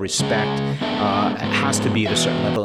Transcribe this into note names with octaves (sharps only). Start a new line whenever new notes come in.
C#3 G#3 C#4 G#4
G#3 B3 D4 A4 E5
G#2 G#3 B3
E3 B3 F#4 B4 E5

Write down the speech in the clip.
respect uh, has to be at a certain level level